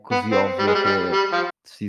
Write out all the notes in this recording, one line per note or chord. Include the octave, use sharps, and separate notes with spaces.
B3
C4
G3
G#3
G3
G3
G3
F3